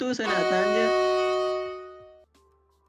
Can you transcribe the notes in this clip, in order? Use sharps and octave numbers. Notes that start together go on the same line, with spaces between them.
F#4 D#5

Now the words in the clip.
tu saya nak tanya